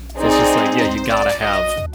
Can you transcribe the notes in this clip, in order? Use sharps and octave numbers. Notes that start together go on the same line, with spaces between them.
C4 D#4 G#4 D5
C5
D5
D#5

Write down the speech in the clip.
So it's just like, yeah, you gotta have